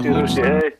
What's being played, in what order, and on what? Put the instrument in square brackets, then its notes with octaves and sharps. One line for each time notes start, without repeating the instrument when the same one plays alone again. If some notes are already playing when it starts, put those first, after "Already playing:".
Already playing: [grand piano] B2
E2
[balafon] G3
[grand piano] E2
[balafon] E3
F#3